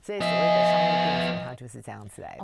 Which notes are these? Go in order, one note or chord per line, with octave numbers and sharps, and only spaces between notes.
F3 B3 D#5 E5 G#5 D#6